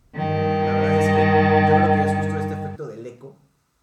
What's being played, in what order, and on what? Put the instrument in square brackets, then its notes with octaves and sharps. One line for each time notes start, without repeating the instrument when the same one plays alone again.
[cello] G2 D#3